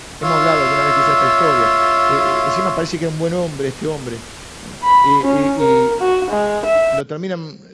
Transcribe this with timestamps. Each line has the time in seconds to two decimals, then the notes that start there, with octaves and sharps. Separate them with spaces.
0.23 F4 C#5 E5
4.84 B5
5.24 C#4
5.59 A#4
6.00 F#4
6.30 G#3
6.66 E5